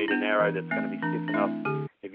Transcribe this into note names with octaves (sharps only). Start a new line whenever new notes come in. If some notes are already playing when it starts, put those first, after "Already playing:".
Already playing: E4
B3 D4
E3
A3 C4
E3 D4
D4
A3 C4 E4
D3 G4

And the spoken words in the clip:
need an arrow that's going to be stiff enough if